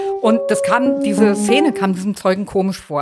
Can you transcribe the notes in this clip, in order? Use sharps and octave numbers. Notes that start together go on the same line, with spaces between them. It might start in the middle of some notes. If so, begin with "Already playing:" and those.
Already playing: G4
C#5
C#5
C#4
G#3
G4